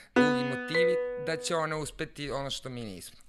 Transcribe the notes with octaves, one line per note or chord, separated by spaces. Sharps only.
B3
B4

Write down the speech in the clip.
drugi motivi, da će one uspeti ono što mi nismo.